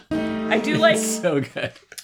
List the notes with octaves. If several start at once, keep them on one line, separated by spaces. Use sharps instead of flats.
G3 A3 D#4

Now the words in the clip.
I do like It's so good.